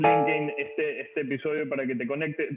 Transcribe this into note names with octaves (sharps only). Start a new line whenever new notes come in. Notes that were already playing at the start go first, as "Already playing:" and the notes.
A4 D5 F5 G#5